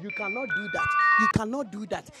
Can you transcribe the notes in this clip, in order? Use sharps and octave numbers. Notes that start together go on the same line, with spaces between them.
D7
D7
F#6
F#6
D6
A#6
C#6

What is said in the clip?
You cannot do that. You cannot do that.